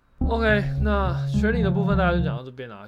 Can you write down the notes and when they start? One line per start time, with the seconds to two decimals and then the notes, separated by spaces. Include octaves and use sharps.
0.21 C#2 C4
0.49 C#3
0.77 C#2
1.06 C#3
1.34 C#2 G#3
1.52 F3
1.62 C#3
1.71 F3
1.90 C#2 F3
2.09 F3
2.18 C#3